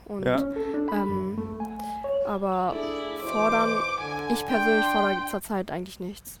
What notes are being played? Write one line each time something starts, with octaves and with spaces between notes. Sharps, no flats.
C2
C#4
A4
D4
B5
F#2
A3
G#5
C#5
A3 D4 E4 G#4 D5
B2 E3 C5 D6
D3 G#5
D4 G5 C6